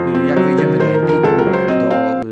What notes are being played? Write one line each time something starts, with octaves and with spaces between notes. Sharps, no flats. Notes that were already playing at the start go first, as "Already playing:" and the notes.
Already playing: F2 C5
C4
F#3
D#3
D#3 C5
A#4
F2
A#4
C#2 A4
A#4
F#3
C5
C4 D#5
C4 F5